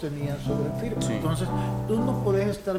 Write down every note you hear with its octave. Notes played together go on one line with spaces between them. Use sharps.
C2
C3 E3 G3
C2
C3 E3 G3
B1
B2 G3 D4
B1
B2 G3 D4
E1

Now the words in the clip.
tenían sobre Firpo. Sí. Entonces, tú no puedes estar